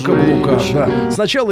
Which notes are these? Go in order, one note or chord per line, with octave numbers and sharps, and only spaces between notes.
C2 B2 F#3
C2 B2 F#3
B2 G3 A#3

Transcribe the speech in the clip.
каблуках. Да. Сначала